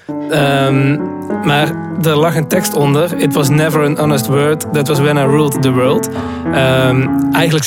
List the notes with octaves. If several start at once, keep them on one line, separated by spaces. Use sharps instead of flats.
D3
C4
D3
F#3
G#3
E3
E3
B3
G#3
F3
C#4
F3
B3
A2
B3
A2
F3
A3
C3
A3
E2
E3
C#3
C#3